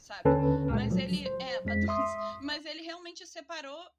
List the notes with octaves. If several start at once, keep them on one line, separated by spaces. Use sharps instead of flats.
D#2 D3 C#4 A4 B4 A5
C#2 A#2 G#3
F3 F#3
C5
F2 G#3 B6
E5 C6 D#6